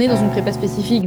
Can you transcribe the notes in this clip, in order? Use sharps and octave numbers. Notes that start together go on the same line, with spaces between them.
D2 B2 C4 C#4